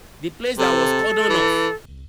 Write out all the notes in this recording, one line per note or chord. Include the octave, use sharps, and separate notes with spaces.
C3 A4
E3